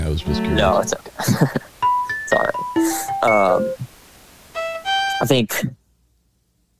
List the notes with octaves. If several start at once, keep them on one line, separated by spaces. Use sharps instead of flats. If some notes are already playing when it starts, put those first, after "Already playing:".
F#3 A3
B5
A6
A#6
B5
E4
G5
G5
C#7
C5
E5
G5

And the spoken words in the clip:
I was just curious. No, it's okay. it's all right. Um, I think